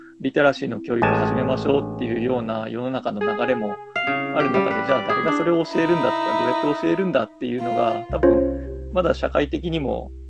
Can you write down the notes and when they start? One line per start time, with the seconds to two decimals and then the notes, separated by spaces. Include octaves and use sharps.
1.02 A1 G#3 G#5 A5
3.21 G#4
3.96 F5
4.07 C#3
4.40 G4
4.54 G3
4.71 B4
4.89 D5
5.10 G#4
5.28 D4
5.68 D#4 E4
7.60 F4
8.23 C#4 F4 C5 C#5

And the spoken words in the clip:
リテラシーの教育始めましょうっていうような世の中の流れもある中で、じゃあ誰がそれを教えるんだとか、どうやって教えるんだっていうのが、多分、まだ社会的にも